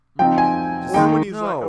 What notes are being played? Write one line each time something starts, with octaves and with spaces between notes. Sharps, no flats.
F3 C4 D#4 G5
G#5
D#3 A#3 D#4 G5